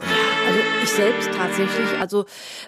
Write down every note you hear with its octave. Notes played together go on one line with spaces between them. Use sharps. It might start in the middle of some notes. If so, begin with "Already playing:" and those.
Already playing: E3 A3 C#4
A4
D#3 G3 A#3 D4
A#4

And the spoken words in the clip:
Ja, also ich selbst tatsächlich. Also